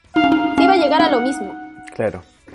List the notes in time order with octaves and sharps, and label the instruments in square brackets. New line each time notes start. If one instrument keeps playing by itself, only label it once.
[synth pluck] D#4 [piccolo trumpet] F5
[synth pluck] C#4
D#4
[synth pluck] C#4 [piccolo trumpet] F5
[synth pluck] D#4 [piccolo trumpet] F#5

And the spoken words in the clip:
se iba a llegar a lo mismo. Claro.